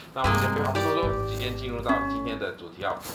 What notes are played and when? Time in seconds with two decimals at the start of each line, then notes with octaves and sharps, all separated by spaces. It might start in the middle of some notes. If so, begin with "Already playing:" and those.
0.24 G2 C3 G#3 A#3
0.75 G4 D5
1.03 G#1
1.89 C#4